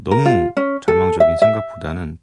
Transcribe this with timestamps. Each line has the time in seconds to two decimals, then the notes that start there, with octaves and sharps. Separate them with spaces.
0.11 A#4
0.25 F4
0.57 C#4
0.88 A4
1.20 E5
1.42 E5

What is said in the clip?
너무 절망적인 생각보다는